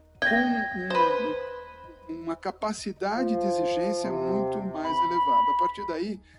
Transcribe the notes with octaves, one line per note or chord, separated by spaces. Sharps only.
G5 G#6 A#6
B4 C5
F3
C3
B5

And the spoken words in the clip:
com um, uma capacidade de exigência muito mais elevada. A partir daí,